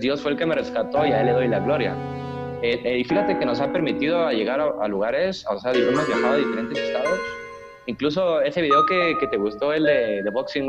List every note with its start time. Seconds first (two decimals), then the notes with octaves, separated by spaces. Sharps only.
0.15 B3
0.96 F2 C#3 F#5 G5
3.10 B3 D4 G#5
5.74 C#4 F#4 A#4 B4 C#5
5.94 C6 D6 E6 G#6 A6
6.13 A#3 F4 F#4 A4
6.75 G#4 A#4 C#5
7.05 C6 F#6 C7
8.71 D#6
9.01 E5
9.84 D5